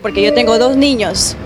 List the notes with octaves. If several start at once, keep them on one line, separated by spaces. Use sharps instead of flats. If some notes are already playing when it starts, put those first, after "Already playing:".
D4
D5
D#5
B4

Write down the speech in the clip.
Porque yo tengo dos niños.